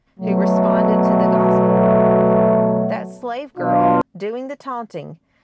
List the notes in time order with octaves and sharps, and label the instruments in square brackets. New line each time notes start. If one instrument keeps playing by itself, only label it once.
[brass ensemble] B2 F#3 A3
B2 F#3 B3 D4 F4